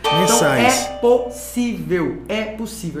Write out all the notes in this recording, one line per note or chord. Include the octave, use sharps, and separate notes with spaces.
A4 D5 D#5 G5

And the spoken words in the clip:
Mensais. Então é possível, é possível.